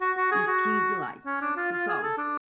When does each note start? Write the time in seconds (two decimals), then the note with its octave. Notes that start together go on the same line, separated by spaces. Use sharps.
0.01 F#4
0.17 F#4
0.31 G#4
0.47 F#4
1.26 C#4
1.41 D4
1.57 F4
1.72 F4
1.88 G#4
2.03 A4
2.17 D4